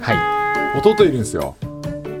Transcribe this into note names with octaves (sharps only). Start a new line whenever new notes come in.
G#4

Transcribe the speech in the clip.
はい。弟いるんですよ。